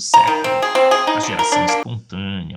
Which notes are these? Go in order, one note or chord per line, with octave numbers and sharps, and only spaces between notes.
A#5
D#3
C4
G#4
C4
G#4
D#4
D3
A#4
D4
A#3